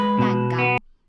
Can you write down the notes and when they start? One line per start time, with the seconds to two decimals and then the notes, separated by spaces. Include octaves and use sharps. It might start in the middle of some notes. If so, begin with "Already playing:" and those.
Already playing: G#3 B4
0.19 B2
0.59 B3